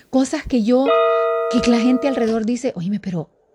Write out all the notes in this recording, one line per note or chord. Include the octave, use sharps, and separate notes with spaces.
A#4 E5 D#6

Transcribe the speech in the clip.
Cosas que yo que la gente alrededor dice, oíme, pero,